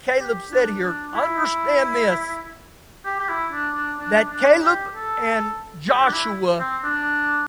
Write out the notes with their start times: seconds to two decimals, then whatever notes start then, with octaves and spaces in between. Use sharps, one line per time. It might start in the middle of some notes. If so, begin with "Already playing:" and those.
0.20 G4
0.51 D4
0.84 D4
1.14 E4
3.05 G4
3.20 G4
3.29 E4
3.52 D4
3.75 D4
4.00 D4
4.31 D4
4.62 G4
4.95 A4
5.89 G4
6.05 D4
6.13 E4
6.60 C4
6.84 D4